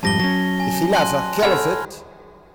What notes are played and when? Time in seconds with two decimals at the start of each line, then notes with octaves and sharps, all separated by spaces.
0.03 F2 G#2 G3 A5 A#6 G7
0.20 F#3 C#4 A#6
0.60 G#5 A#6
0.95 A5 C6 F#6
1.42 A4 C#5 F#5 B5 F6 G#6